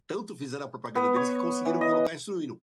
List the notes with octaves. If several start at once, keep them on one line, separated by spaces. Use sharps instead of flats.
B3
C#5
E3
D#5